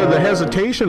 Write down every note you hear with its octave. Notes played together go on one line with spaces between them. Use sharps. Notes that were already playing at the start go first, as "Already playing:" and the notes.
Already playing: C#3 F#3 C4 D#4 A#4
A#3 F4